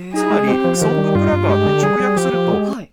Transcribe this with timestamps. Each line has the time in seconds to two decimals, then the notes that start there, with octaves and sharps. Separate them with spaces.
0.13 D#4 G#4
0.30 G#3
0.47 C4 G4
0.64 F3
0.81 D#3 G4
0.98 G3
1.15 G2 F4
1.33 G2
1.49 G#3 G4
1.66 D3
1.83 G3 G#4
2.00 G3
2.16 F3 G4
2.34 F3
2.50 G#3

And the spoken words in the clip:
つまりソングプラガーって直訳すると、はい。